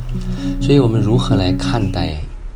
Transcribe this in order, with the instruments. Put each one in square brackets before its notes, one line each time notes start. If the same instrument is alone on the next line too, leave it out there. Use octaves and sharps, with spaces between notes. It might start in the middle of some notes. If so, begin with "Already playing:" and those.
Already playing: [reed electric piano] B2
F#3
C#4
B2
B2
F#3
C#4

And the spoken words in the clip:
所以我们如何来看待？